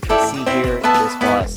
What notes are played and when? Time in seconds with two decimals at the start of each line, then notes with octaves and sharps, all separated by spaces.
0.09 E4 A4 D5 G5
0.46 C4 E4
0.83 B3 B4 E5 A5
1.21 B3 E4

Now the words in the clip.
can see here this wall has